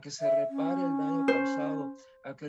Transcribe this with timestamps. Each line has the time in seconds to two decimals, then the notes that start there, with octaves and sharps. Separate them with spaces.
0.20 E5
0.49 C#4
1.28 C5